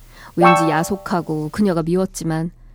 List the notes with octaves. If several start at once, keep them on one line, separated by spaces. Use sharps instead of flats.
D5 F5 G5 A5 C#6 E6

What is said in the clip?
왠지 야속하고 그녀가 미웠지만